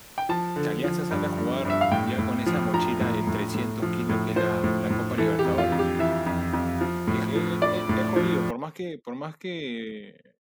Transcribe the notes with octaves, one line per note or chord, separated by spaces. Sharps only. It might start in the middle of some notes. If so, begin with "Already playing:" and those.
G5
F3 A5
D3
F3
G2
G2
G2 E5
F5
A2 G5
A2
F3
F3 A#5
A2
A2
A2
F3
A2
F3 C5
A2
A2
E3 A4
G4
F2
F4
F2
G4
E3 E5
F2
F2
F3
A2
F3
F3 D5
A2
F3